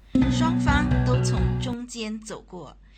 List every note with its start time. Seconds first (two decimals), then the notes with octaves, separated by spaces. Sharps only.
0.15 C4
0.21 B1 B3
0.44 B1
0.68 B1
0.91 B1
1.13 B2
1.37 B1